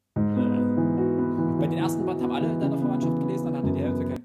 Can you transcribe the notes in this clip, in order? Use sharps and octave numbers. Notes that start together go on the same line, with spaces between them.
G#2
B3
B3
E3
F#4
B3
E3
E3
E3
F#4
B3
E3
C#3
B3
E3
B3
B3
F#2
B3